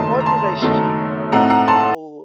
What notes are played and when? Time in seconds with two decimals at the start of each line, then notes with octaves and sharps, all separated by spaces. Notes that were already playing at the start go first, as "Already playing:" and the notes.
Already playing: F#1 F#2 D#3 A3 D#4 A5 C6
0.20 A#5
0.26 A5 C6
0.62 F#1 F#2 D#3 A3 D#4
1.32 A2 A3 C4 D#4 F#5 A#5
1.50 F#5 A#5
1.68 A5 C6